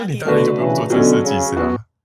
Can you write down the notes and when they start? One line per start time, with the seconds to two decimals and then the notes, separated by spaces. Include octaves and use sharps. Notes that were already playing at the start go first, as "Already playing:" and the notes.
0.25 B2 D3 A3 D4 F#4 B4
0.57 C#3 E3
0.90 B2 D3 F#3 C#4 F#4
1.23 C#3
1.57 F#3 B3 F#4